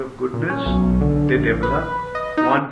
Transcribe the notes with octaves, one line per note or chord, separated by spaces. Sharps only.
A#2
C#4
B1
D3
A#1
B4
D#5
D#4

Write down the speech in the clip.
of goodness, they develop one